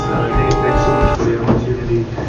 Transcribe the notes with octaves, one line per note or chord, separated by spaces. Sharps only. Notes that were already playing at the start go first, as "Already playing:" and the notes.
Already playing: D#3 G#4
D#3 G#4
D4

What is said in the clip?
Uh, Nate, thanks so much for the opportunity,